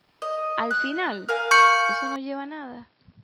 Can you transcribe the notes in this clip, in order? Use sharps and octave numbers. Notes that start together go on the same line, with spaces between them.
D#5
F#6
A#4 F5 G#5
C#6 G6 C#7